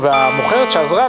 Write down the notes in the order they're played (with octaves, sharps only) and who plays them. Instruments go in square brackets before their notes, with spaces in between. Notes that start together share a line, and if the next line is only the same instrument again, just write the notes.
[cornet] A3 [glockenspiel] D#6 D7